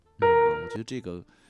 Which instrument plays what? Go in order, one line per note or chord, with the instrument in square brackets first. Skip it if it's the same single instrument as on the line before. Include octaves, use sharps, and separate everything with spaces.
[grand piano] A#4